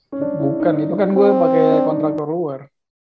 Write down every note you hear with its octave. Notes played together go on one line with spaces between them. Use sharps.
C#4
D4
E4
D#4
C4
D4
D#4